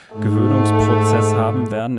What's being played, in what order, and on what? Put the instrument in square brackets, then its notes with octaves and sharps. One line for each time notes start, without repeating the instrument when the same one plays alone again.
[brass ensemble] G#2 [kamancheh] A3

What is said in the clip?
Gewöhnungsprozess haben werden?